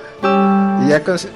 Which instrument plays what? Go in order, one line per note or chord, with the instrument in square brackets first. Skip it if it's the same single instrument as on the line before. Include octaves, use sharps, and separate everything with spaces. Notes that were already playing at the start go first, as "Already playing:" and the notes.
[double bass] G3 [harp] C#4 G4 E6